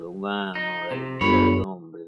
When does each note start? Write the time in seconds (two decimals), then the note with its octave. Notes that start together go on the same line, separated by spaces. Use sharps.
0.55 D#4
0.91 C3
1.21 G1 F#2 C#5 B5